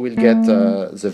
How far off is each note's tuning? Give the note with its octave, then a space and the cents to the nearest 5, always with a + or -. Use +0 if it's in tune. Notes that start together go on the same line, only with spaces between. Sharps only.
A3 +35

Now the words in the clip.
will get the